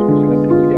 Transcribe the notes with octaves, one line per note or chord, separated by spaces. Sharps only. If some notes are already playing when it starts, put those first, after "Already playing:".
Already playing: G#3 B3 F4
D3
B3
F4